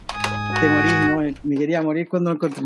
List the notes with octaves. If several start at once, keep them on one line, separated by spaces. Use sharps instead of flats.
G#2 G#5 D#6
F#4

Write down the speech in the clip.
Te morís, no, me quería morir cuando lo encontré.